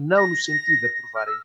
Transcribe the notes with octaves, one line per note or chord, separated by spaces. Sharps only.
A#6
F6
E6